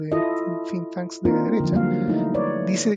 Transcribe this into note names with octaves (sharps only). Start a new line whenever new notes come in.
E4 F4 A4 D#5
A#3 C4 D4 D#4 F4 A#4
D3 F3
F#3 G3 A#3 F5
A3 D#4 E4
B4 C#5 D5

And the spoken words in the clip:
de think tanks de derecha, dice